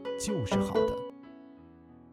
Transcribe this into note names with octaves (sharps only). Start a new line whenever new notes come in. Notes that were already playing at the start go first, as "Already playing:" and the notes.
B4
B4
G3 B4
A3 B4